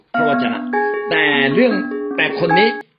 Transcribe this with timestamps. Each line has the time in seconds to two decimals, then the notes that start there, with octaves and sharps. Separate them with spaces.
0.14 B3 F5 F6
0.34 B3
0.54 D4
0.73 G#4 G#5 G#6
0.94 G#4
1.12 G#4
1.33 B3
1.51 B3
1.71 D4
1.91 G#4
2.11 C#4
2.30 G#4
2.49 D4 G#5 G#6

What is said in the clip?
พระวจนะแต่เรื่องแต่คนนี้